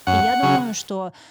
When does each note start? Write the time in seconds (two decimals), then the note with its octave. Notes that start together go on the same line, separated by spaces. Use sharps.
0.07 F#2 F#5
0.43 C#3 F#3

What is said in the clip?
И я думаю, что